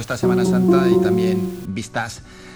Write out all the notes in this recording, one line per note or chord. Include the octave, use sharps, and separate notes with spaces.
F#3
F#3
F4
F#3